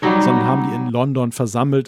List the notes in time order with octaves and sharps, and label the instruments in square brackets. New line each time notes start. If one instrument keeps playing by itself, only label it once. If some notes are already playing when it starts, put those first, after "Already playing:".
[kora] F#3 G3 D#4 C#5